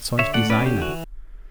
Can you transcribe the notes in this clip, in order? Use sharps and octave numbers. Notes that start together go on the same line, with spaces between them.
D3 C#5 E5
A3 D5 F#5
C#4 B4 D5
D3 G4
E3 F#4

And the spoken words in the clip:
Zeug designen.